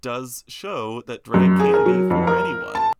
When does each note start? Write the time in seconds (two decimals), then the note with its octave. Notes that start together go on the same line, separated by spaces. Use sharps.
1.34 F#2
1.59 G#4
1.74 A#4
1.86 F#3
2.10 F2
2.27 A#4
2.75 A5